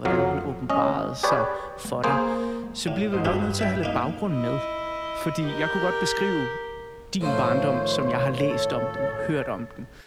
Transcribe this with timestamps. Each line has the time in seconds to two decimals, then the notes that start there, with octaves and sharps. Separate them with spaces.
0.05 F2 F#3 F5
0.70 C#4 D#5
1.23 G4 G#4 B4 C#5 D5
2.04 A#3 G#4 C5
2.88 A2
3.13 G#2 C5 D#5
3.25 G2 B3 F#4 G4
3.59 B4 E5 G5
3.83 A#3 D#4
4.28 E4 D#5
5.44 G4 A#4
7.21 A2 D#3 F3 C5 C#5
8.48 A4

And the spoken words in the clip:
hvordan den åbenbarede sig for dig, så bliver vi jo nok nødt til at have lidt baggrund med. Fordi jeg kunne godt beskrive din barndom, som jeg har læst om den og hørt om den.